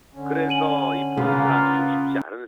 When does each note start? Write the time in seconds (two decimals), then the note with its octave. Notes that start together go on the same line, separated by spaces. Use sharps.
0.14 D3 C#4
0.49 G#5 D#7 F#7
1.17 C#3 A#3 B3 F4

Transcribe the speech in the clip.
그래서 이 본사도 지금 쉽지 않은